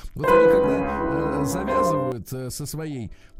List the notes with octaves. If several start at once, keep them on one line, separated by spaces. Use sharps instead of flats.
C5
E3 B4
C#2
C#3
C#2
E3
C#2
C#3
C#2
G2 C5
G2